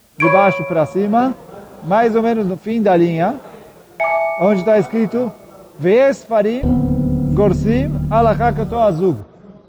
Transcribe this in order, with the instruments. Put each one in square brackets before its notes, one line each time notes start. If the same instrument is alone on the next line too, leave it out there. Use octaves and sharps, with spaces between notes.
[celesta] C#5 B5 C#6 G#6 D7
[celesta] E5 G#5 A5 [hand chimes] D6 C#7
[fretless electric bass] D1 D#2 B3 C4